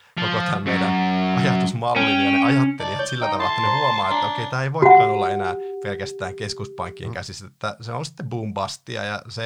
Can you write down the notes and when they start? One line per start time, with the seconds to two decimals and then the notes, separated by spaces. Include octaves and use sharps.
0.17 F3
0.66 F#2
1.96 C#4 G5
2.79 D#4 D5 A5
2.99 C#5 G6
3.21 D#4 G5
3.40 E4 A4 A5 C6
3.63 D4 A#4 C5
4.10 C#4 D4 G5 A#5
4.82 F#4 G4 F#5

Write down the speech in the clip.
koko tämän meidän ajatusmallin ja ne ajattelijat sillä tavalla, että ne huomaa, että okei, tämä ei voikaan olla enää pelkästään keskuspankkien käsissä, että se on sitten boom bustia ja se